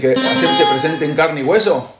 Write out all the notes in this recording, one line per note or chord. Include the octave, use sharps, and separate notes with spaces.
C4
A#4
C4
G#4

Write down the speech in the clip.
¿Que Hashem se presente en carne y hueso?